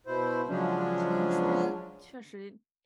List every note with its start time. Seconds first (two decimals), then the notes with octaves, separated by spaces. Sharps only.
0.07 B2 E4 C5
0.49 C#3 F3 F#3 G#3 C#4 D4